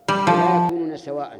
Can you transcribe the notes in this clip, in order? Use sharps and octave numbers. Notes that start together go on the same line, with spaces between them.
G3
F3